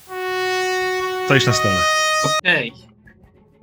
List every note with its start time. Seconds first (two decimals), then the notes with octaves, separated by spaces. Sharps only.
0.10 F#4
1.02 F#4
1.50 D#5